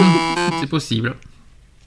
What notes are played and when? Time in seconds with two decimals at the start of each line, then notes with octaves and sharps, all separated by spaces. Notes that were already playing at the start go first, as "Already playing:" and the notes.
Already playing: E3
0.36 F3
0.51 E3